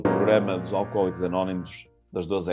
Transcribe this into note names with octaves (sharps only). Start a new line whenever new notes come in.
A#2 F#3 G#3 A#3 B3 C#4